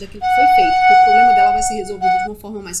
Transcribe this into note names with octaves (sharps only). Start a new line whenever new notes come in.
F#5
F#5